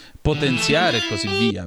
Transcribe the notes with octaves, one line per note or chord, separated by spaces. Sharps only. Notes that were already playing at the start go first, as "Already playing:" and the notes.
D3
E3
A3
A3
E4
F4
E4
G4